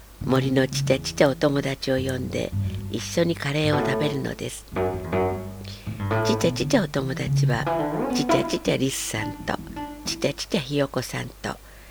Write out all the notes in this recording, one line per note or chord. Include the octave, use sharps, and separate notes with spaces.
D3
C#3
B2
D3
C#3
E2
F#2
G2
F#2
G2
A2
B2
A2
E2
F#2
F#2
E2
F#2
G2
A2
G2
A2
B2
D3
E3
C#3
D3
E3
D3
C#4
B3
E4
D4
E4
E4
D4
D4
E4
E4
D4
E4